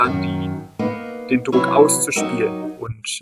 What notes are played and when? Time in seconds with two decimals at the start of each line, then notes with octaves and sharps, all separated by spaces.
0.03 F#2 D#3 A#4
0.79 A#3 B3 D#4
1.52 C3 E3 F#3 E4 B4 C#5
2.16 F#3 D#4 F#4 G4 A#4 E5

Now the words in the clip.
dann die, den Druck auszuspielen und